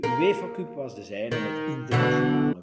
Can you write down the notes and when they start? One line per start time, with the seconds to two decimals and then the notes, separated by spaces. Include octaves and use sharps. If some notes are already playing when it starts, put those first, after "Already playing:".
0.03 A#3
1.32 D#3
1.91 B2 D3 E3